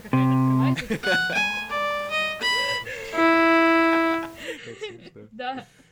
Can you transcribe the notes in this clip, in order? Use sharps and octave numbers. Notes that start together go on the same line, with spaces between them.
C3
F#5
G#5
D5
D#5
B5
E4